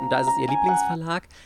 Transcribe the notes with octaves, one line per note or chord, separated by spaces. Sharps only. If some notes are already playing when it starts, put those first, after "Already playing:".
Already playing: C#3 F3 G#3 A#5
A#5
G#5
F#5